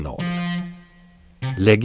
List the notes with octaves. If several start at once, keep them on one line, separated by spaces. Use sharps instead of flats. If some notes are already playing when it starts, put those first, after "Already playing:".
F3
C3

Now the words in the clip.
noll. Lägg